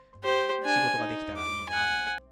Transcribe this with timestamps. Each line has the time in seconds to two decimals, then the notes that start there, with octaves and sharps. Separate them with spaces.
0.24 G4 C5
0.63 D4 G#5
0.98 D#4
1.37 D6
1.70 F#5 G#5